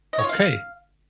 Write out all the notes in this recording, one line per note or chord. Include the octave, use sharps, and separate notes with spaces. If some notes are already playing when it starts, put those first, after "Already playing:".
D#5
C#5
F4
F5